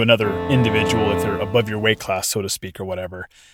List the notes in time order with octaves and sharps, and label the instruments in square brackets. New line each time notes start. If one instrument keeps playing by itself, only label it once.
[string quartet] F2 D3 A3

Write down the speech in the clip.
another individual, if they're above your weight class, so to speak, or whatever,